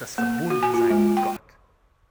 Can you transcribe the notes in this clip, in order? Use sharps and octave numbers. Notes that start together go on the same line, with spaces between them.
A#3
F#4
G#5
F4
G#3
G5